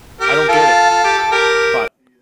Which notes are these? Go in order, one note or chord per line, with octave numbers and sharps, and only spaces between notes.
G4 A#4
F4 A4
F4
G4
A4
G4 A#4